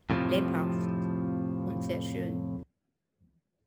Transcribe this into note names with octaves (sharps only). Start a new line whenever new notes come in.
F2 A2 C3 E3 F3